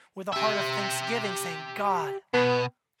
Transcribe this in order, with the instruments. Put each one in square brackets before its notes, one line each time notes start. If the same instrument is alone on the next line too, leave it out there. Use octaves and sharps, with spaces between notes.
[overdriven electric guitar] G4 E5
[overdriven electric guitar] B2 [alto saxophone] B3